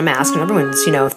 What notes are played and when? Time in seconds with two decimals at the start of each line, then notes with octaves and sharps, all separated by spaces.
0.16 C#4
0.53 G#4